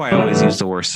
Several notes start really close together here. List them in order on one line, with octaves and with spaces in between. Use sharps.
G3 C#3 F#3 A3 E3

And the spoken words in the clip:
I always use the worst